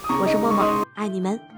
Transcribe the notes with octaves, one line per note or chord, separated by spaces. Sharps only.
D#6
C#3 A#5 C#6
D#4
G#3
C#6
D#4 C6 D#6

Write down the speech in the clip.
我是默默，爱你们，